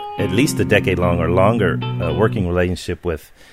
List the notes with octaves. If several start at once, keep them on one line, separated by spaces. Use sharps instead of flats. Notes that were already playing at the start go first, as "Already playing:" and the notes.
Already playing: G#4
C2 C3 F3
B1 B2
B1 B2 A4
C5
B4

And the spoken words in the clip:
at least a decade long or longer uh, working relationship with